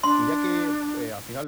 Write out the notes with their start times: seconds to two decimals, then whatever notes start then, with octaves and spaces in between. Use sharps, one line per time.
0.03 D4 C6